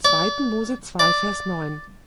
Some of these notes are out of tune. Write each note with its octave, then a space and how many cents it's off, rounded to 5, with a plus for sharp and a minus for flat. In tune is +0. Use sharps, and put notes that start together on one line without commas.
D5 -35
D5 +0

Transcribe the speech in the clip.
2. Mose 2, Vers 9.